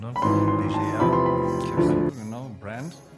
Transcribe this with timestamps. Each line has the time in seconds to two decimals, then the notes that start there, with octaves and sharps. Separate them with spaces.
0.16 B5
0.22 G#1 G#2 E3 C6
0.48 C6
0.74 A5
1.00 E2 C3 F3 B5
1.13 C6
1.26 B5
1.77 D2 D3 F3